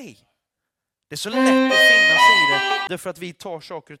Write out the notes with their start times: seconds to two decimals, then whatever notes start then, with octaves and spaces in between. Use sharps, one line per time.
1.33 C4
1.72 D#5
2.18 B5
2.52 G4